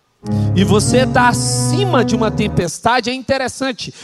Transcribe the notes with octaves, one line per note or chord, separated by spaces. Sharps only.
C#2 G#2 C#3 G#3
G#2 G#3
A#2 A#3
B2 B3
D#2 C#3